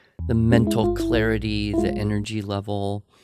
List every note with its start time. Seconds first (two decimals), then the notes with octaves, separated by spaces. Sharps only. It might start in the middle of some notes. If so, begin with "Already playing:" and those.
0.19 E2
0.51 G#3 C#4
0.67 E4
0.83 G1 F4
1.00 E4
1.15 A#1
1.46 A#1
1.74 E4
1.78 G#3 F4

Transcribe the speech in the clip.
the mental clarity, the energy level,